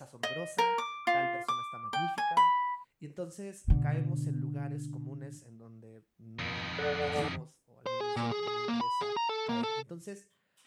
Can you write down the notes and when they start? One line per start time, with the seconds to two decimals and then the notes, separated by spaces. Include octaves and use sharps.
0.23 D#5
0.58 A#4
0.78 D6
1.07 F4
1.48 D6
1.93 G5
2.18 G#5
2.37 B5
3.68 B2 D3
6.39 F2 D#3
6.78 A4 D5 F#5
7.86 C5
8.01 G#4
8.16 A#2
8.31 G#4
8.47 G#4
8.68 A#3
8.81 B5
9.01 G#4
9.17 A#5
9.29 A4
9.49 A#3
9.63 A4